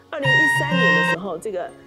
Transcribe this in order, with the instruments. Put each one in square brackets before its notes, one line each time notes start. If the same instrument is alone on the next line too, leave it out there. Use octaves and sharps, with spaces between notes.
[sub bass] C#3 [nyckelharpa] A#5
[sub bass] F3 [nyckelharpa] C5 A#5